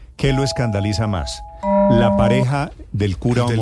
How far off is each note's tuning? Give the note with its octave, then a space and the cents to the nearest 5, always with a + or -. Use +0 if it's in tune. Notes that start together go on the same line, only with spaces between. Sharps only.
E5 +0 G#5 +0
G3 +35 D5 +35 B5 -45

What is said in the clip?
qué lo escandaliza más? ¿La pareja del cura El delito.